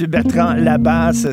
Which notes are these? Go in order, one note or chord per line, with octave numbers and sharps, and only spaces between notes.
F2 A#3
C4
A#3
C3 A#3
D#2